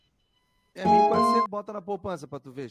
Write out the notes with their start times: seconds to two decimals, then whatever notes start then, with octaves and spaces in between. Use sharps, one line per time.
0.85 A3 D#4 G#4 G#5
1.13 A#3 C6